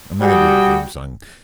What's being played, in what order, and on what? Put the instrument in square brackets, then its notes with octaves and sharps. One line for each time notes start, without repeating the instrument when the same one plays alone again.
[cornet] G3 [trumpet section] F#4 G#4 G5